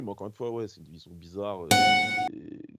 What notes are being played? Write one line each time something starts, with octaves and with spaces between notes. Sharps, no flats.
F#5